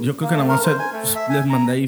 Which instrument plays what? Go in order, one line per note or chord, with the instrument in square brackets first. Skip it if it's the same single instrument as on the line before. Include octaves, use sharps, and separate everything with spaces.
[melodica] A#3
A3
A#4
C5
G#5
A3
E5
G#5
A#5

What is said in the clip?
Yo creo que nada más se- les mandé ahí